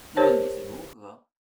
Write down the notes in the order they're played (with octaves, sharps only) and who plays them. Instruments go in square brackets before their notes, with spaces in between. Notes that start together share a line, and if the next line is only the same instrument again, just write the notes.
[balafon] G4 A#4 C5 C#5 A5